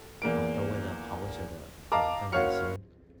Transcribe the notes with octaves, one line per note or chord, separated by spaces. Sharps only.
E2 A#3 D7
D#5 F5 A5 A#5 D6
F#1 F#4 C#5 F5 F6 C#7